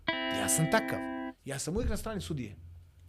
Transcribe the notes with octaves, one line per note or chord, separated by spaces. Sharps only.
C4 E4